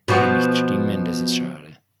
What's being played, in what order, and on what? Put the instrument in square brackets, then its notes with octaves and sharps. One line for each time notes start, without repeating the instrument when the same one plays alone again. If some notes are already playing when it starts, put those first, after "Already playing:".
[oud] B2 F3 F#4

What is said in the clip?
die nicht stimmen, das ist schade.